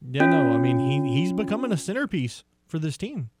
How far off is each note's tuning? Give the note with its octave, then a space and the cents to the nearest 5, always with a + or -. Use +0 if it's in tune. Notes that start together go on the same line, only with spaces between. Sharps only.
C#4 +0 F4 +15